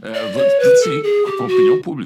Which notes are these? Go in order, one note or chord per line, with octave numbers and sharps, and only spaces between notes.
D5
C#5
B4
A4
G#4
G4
F#4